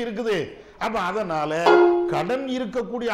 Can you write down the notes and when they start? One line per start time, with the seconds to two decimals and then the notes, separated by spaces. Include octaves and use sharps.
1.66 F4 G#4 B5